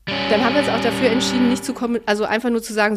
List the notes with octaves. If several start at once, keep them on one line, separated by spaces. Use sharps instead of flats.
G3 C#4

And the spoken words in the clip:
dann haben wir uns auch dafür entschieden, nicht zu kommen, also einfach nur zu sagen,